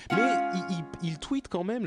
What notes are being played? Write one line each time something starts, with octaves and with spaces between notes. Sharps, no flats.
G#3 C#4 F4 F5 F#5